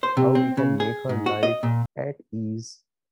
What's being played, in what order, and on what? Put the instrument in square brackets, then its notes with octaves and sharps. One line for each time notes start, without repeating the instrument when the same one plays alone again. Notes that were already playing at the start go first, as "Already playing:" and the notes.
[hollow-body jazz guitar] C5
C3
C4
C#3
G#4
G#2
F#4
D#5
A#2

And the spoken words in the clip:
how we can make her life at ease,